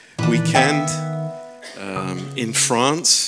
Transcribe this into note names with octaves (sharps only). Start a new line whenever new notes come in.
A#2 D#3 E3 D4 B4
B3 E5 F5 G5
C#3 D#6